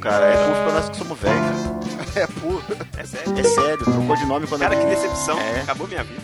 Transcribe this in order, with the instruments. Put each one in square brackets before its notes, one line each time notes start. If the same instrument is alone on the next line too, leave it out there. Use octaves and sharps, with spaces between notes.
[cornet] G#3 [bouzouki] D5
[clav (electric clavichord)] D2 [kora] F3 E4 F4
[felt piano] G3
A#4
D6
B2
A5
[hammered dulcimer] C4 D4 E4